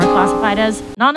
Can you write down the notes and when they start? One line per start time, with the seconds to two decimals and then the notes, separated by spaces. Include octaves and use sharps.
0.01 C4 D4 G#4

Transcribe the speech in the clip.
are classified as non